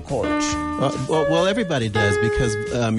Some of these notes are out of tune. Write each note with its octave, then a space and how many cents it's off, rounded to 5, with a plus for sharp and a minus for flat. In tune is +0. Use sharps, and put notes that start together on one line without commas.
D4 +25
C#5 +35
G#4 +5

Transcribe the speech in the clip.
coach. Uh, well, well, everybody does because um,